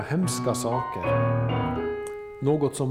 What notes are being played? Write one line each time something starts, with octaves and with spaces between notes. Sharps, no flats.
B2
F#5 A#5 C6
D#1 B3 C#5 C#6 D#7
A1 D#2 B3 F7
G#4